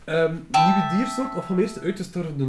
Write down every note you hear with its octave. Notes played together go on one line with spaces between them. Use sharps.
E5 G5 A5